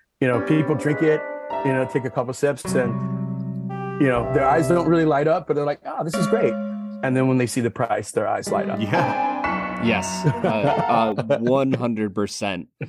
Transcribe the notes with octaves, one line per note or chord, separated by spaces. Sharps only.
G3 B3 C#4 D4 B4
F3
G#3 F#6 B6
D4 C5
G3 E5 A#5
C3 F#3 G3
G4
B1 G2 C3 E5
G#3 A3 C#5
G3 G#3
C4 D4 G5 G#5 B5
B1 C#6 F#6 B6 C#7 E7
F#2 E7 F7
A#3 A#5
A4 F5 F#5 A#5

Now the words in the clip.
you know, people drink it, you know, take a couple sips, and you know, their eyes don't really light up, but they're like, oh, this is great. And then when they see the price, their eyes light up. Yeah. Yes, uh, uh, 100%.